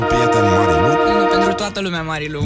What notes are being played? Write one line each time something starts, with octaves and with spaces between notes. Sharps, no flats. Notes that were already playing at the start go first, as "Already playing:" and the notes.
D#4 F4 A#4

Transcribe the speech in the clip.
prieteni Marilu. Nu, nu, pentru toată lumea, Marilu.